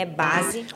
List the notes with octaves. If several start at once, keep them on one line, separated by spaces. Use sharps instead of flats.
E3
F#3 A3 C4 E4 G4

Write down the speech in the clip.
É base.